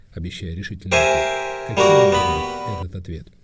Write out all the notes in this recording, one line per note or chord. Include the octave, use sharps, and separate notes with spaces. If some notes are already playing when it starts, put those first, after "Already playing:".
G4 A#4 C5 E5 G#5
G3 A#3 F#4 A#4
B3 B5